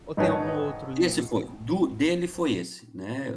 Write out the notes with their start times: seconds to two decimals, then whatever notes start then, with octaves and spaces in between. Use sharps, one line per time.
0.17 G#1 D#3 D#4 B4 C#5 A5